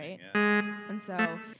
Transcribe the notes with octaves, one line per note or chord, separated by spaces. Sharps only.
G#3
A3